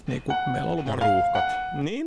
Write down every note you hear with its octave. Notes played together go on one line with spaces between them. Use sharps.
F#5
F5
F#5